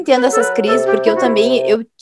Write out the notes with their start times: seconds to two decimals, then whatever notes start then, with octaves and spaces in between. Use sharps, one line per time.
0.14 B4
0.27 F#3 A4
0.40 B4
0.67 C3 A4
0.86 G4
1.05 E4
1.16 F#4
1.25 E4